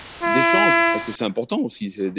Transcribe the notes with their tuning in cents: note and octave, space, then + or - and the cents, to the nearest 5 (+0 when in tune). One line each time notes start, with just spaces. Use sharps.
E4 +35